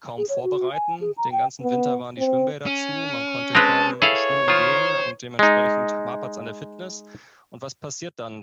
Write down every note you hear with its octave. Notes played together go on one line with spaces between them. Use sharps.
G#4
C#5
F#4
G#5
G#4
A#5
G5
B3
C4
C#4
G#3 C4 A#4 B4 A5
E4 G#4 A4 C#5 F5
D#3 F4 C5
G#3 D#4